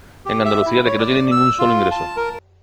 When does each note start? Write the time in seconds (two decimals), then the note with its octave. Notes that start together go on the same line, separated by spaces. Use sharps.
0.26 G4
0.45 E5
0.66 E4
0.85 C#5
0.98 D5
1.31 E6
1.59 F4
1.91 A5
2.17 A#4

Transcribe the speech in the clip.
en Andalucía de que no tienen ningún solo ingreso